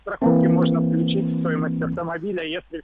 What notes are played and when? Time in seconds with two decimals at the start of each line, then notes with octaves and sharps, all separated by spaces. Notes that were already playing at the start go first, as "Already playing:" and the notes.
0.22 E3 A#3 C4